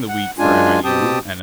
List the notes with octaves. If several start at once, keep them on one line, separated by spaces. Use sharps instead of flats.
F#5
F#2 G#3 D4 F4 G#5
B2 C4 G4 G5 A5 D#6